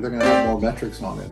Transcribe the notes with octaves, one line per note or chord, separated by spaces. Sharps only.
C4 G4 D5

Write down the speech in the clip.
They're going to have more metrics on it.